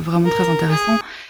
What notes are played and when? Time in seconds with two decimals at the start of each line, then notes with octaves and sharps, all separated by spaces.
0.24 A#4
0.70 G#4